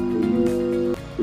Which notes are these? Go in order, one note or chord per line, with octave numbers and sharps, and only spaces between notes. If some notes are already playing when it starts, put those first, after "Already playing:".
Already playing: G3 B3 F4
B3
B4
F4
F4